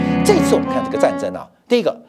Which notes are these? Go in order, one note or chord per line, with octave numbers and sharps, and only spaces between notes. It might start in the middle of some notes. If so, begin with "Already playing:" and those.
Already playing: E2 C#3 F3 G#3 B3
C#4
C4
C#4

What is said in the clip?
这次我们看这个战争啊，第一个